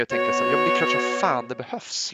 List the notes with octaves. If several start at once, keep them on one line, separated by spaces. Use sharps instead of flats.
B2 F#4 C#5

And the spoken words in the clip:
att tänka så här, ja men det är klart som fan det behövs